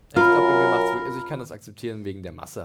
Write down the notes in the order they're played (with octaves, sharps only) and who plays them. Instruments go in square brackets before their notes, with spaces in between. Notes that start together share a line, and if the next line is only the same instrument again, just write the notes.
[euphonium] F#2 [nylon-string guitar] F4 [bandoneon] A#4 [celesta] B5 F6